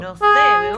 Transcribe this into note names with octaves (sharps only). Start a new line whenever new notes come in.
G#4